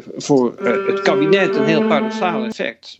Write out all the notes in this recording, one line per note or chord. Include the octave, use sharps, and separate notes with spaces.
G3
G3
A3
A3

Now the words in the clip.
voor het kabinet een heel paradoxaal effect.